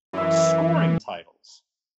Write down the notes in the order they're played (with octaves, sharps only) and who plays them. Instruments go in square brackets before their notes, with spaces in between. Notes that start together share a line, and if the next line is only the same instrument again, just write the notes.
[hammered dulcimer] F#2 E5 [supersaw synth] E3